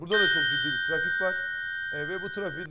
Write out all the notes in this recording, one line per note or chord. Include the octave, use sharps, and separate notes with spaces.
F#6 G6 A#6 G7